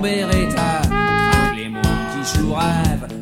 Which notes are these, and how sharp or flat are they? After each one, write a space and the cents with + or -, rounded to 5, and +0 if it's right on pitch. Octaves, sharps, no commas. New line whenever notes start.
D#5 +15
G#4 -20
G4 -45